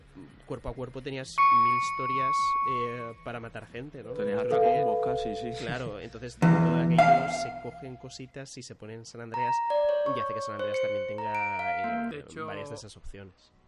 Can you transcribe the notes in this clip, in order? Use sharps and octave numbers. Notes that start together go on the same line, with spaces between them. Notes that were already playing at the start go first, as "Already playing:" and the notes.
C#6 C#7
B4
A4 F5
E2
F5
A#5
D5
C#5
C#6
C5
C#7
A#5
D7
F5
A#3